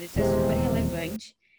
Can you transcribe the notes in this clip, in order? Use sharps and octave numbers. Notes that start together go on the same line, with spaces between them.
D#1 E2 C3 G#3